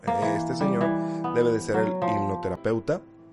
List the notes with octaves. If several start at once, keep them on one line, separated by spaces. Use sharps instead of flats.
A#3
E3
G3
E3
B3
F#3
F3